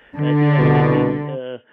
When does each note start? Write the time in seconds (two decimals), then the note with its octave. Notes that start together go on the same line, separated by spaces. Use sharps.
0.15 D3
0.58 C2 B2